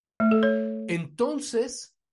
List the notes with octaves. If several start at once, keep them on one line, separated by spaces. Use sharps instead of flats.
A3
A4
C#5